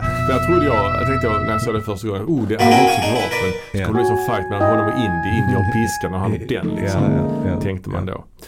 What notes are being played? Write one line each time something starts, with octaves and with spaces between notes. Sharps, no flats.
F1 B2 F3 E5
B2 A#3 F#4 B4 F5 A5
C4 C#4 E4 F#4 G#4 A#4
F5 G#5 C#6
D4 D#4 G#4
E4 B4
A#4 B4 D5
F#4 G#5
E4 D#5 G5
F3 A3 D#4 A4
D3 G#3 A#3 C#4 D#4